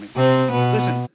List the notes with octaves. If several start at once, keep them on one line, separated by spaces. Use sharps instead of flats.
C3 C4
B2 B3